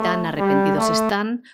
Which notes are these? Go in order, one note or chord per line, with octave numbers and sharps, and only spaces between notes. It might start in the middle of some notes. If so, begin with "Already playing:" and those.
Already playing: A3
G3
A3